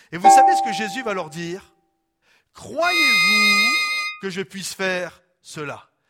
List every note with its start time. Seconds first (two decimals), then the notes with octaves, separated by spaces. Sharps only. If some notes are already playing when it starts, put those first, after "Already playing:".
0.24 E4 G4 D5 G5 A5
2.86 D#6 C7